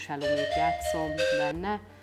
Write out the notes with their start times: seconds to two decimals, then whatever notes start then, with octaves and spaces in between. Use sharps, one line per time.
0.22 D5
0.36 D#5
0.51 F5
0.84 D#5
1.18 C5